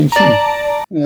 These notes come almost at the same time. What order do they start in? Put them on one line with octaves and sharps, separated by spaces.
A#5 D5 A5